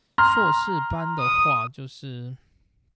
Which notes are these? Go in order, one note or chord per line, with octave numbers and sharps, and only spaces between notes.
A#5 C6 F6
D#6